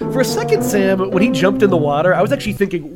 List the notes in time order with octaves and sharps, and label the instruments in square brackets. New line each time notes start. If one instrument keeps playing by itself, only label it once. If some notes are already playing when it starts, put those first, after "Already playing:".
[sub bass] D#3 [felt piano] A3
[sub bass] D3 [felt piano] A#3
[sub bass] B2 [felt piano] B3
[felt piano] C4
B3
C4
C4
[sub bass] C3 [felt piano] B3
[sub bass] D3
D#3
E3
B2